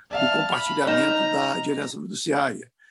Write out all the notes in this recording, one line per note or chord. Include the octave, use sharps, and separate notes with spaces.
D5 E5 F5 A5 F6
B5
D#4 A#5 F6 G6 E7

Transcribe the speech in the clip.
do compartilhamento da de aliança fiduciária,